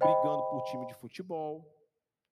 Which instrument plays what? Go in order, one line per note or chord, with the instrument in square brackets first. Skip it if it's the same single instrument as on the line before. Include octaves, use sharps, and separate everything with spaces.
[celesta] C5 D#5 G5 B5